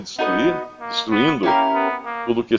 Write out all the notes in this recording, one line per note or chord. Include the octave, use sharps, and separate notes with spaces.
B3 D#4 F#4 B4 D#5
A#3
B3
A#3 C#4 E4 G4 A#4
B3
A#3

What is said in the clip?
destruir, destruindo tudo que